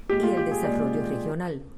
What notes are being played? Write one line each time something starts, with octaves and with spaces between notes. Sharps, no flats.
A#2 G#3 G4
F4
G4
G#4
A#2 G#3 D5